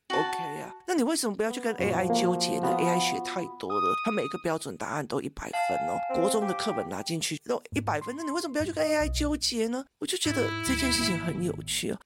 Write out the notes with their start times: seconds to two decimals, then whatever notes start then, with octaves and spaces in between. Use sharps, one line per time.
0.10 F#4 A5
1.47 B3
1.79 F#2 A#2 F3 F#4
2.10 A#3
2.63 B3 F4 F#4 E5 D#6
3.70 D#6
5.53 F5 G#5 A5
6.10 C4
6.41 G4
7.72 G#2
8.01 C6
8.60 G2
8.79 D#5
9.01 B1
10.25 G#2 E4
10.66 D2 G2 B2
10.95 G#1 A#3